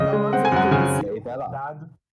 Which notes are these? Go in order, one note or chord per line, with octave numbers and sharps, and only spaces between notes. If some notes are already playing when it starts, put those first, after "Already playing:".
Already playing: C#3 D#5
G#3
C4 F#5
G#5
F#2 F#5
C#3 G#5